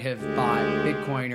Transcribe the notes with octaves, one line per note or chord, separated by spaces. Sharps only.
D2 G#3 G4